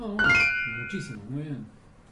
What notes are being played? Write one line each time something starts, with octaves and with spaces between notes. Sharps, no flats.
F#6
F6
C7
D#7
D7